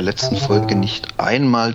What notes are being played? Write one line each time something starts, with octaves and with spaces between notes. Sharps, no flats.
C3
G2
C#3
A2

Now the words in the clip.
letzten Folge nicht einmal